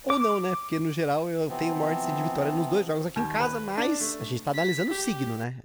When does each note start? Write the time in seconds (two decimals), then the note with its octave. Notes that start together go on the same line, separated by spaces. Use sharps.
0.10 D6
1.49 C3 E3 F3 B3 C4
3.16 D#2
3.40 B4
3.77 D4
4.01 A3
4.54 B6
4.90 G4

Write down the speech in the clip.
Ou não, né? Porque no geral eu tenho maior índice de vitória nos dois jogos aqui em casa, mas a gente tá analisando o signo, né?